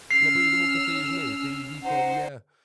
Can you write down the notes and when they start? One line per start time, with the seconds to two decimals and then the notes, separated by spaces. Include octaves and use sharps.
0.11 C#4 E6 F6 C7
1.83 D#4 C5 F#5